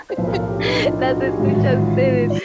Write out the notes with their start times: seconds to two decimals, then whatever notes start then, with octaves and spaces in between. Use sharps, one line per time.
0.10 C5
0.17 B1 A2 F3 B4
0.27 A#4
0.38 A4
0.48 G4
0.58 D4
0.68 D#4
0.79 D4
0.85 F4
0.89 E4
0.99 F#4
1.10 F#4
1.19 G#4
1.30 G4
1.40 A1 G#2 D#3 F#3 F#4
1.60 F#4
1.69 F4
1.79 E4
1.87 F4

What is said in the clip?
Las escucho a ustedes.